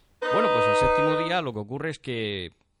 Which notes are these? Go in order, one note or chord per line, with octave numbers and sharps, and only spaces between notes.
D#4 B4